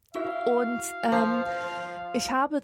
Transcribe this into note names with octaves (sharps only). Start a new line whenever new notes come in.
E4 F#4 E5 F5
F3 C5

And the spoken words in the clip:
Und ähm, ich habe